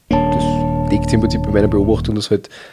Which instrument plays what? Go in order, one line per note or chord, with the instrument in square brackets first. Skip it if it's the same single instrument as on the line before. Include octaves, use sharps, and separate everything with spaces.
[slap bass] D#1 A#3 [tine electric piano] D4 C#5 A5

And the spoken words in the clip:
das deckt sich im Prinzip bei meiner Beobachtung, dass halt